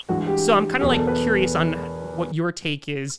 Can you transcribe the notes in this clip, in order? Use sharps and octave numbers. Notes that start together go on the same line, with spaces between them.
G2 E3 G#3 F#4
G4
E2 B2 F#3 G#4
A4
A#4
B4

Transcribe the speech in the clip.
So I'm kind of like curious on what your take is.